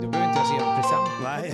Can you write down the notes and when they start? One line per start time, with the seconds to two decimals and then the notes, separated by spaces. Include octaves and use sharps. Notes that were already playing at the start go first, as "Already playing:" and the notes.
Already playing: A#2 F3 A#3
0.13 G4
0.36 A#4
0.59 G4
0.83 C5
1.06 D5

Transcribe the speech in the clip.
Du behöver inte ens ge dem present. Nej.